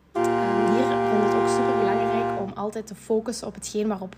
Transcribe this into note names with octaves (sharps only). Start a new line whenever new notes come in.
A#2 F4 G4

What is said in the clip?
Um, hier vind ik het ook super belangrijk om altijd te focussen op hetgeen waarop